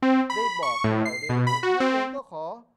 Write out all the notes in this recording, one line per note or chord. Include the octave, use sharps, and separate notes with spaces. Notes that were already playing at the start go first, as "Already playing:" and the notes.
C4
B5
C#6
A2
C7
B2
B5
F#4
C4